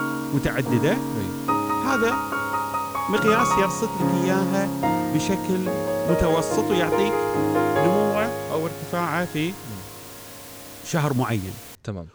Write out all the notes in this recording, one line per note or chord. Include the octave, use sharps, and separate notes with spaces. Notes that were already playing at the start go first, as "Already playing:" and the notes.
Already playing: C#3 A#3 D#4 C#6 F6
C#3 A#3 D#4
G#2 G#3 C#4 A#5 D#6
A#5 D#6
C#6 F6
A#5 D#6
G#2 G#3 C#4 C#6 F6
A#5 D#6
A#5 D#6
G#5 C#6
C#3 F3 G#3 C#4 F6
D#6
C#6
A#5 D#6
C#3 F3 G#3 C#4
G#2 F3 A#3 D#4 F5 A#5
G#2 F3 A#3 D#4 G#4 C#5
G#4 C#5
A#4 D#5
G#4 C#5
G#2 D#3 C#4 F4 A#4
G#4
F4 A#4
G#4
G#2 D#3 C#4 G#4
F4 A#4
G#4 C#5